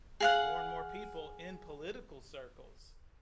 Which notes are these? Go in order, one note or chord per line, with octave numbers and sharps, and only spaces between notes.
G#4 F5 F#5